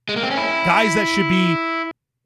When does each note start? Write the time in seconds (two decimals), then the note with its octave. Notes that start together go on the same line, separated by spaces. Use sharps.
0.09 G#3
0.16 A#3
0.23 C4
0.31 C#4
0.38 E4